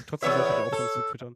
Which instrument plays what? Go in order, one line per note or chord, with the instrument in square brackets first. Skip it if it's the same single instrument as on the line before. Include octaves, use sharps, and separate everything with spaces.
[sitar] E2 B3 E5 [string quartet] C#5
[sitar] A4